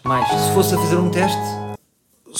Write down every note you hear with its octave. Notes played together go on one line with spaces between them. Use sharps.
C#6
B5
G#5
G#2 D#3 G#3 F#5
B5
G#5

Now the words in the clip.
Mais, se fosse a fazer um teste...